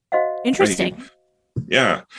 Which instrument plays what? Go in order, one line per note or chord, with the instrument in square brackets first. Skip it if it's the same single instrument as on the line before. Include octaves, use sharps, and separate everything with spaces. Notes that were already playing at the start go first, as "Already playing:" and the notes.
[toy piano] F#4 C5 D#5 F5 F#5